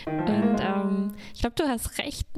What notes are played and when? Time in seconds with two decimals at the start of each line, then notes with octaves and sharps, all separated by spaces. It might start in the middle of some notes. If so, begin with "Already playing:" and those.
0.07 D#3
0.19 F3
0.30 A2
0.42 A#3
0.54 G#3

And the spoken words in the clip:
Und ähm, ich glaube, du hast recht.